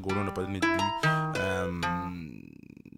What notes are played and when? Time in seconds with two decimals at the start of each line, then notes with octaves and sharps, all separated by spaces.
0.09 G3
0.62 E4
0.79 A#5
1.03 D#3
1.35 B4
1.83 F3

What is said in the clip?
goal, on n'a pas donné de but. Euh,